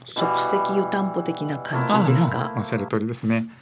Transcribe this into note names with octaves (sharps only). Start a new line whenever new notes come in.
B2 E3 G3
F3 A3 A#3 E4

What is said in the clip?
即席湯たんぽ的な感じですか？おっしゃる通りですね。